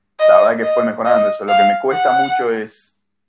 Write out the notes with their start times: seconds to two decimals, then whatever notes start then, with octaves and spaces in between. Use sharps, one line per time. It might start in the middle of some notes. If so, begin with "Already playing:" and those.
0.20 D#5
0.63 D#5
1.06 D#5
1.49 F5
1.92 F#5